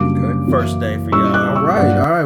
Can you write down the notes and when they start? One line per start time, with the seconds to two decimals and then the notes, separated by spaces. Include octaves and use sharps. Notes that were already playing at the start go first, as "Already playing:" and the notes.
Already playing: F#2 C#3 G3 A#3 D4 D6
0.47 F#2 E3 A#3 E4
1.12 A#2 G3 C#4 E4 C#6 E6
1.34 D6 F#6
1.55 C#6 E6
1.77 G2 F#3 A#3 D4 D5 F#5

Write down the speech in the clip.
Okay. first day for y'all. All right, all right.